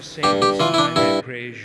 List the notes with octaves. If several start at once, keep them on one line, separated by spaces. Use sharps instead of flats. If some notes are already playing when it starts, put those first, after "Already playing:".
G2 G4
G4
E3 F4
E4
D4
G2 E4